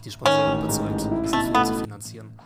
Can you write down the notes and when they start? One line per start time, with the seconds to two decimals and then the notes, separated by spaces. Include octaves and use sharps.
0.25 D#3 C#4
0.47 A1
0.69 G#2
0.91 A1
1.11 E4
1.33 B2 A3
1.55 A3 B3